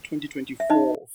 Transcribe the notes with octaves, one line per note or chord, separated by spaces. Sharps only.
E5
D#4 D#5